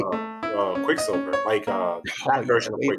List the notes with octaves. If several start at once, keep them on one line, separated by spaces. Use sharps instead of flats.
A3
E4
C#4
D#5
C#4
C#5
A#3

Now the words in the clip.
uh, uh, Quicksilver, like uh, Oh, that yeah, version of way better.